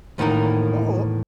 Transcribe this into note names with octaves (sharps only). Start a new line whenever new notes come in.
E2 A2 D#3 A#3 A#4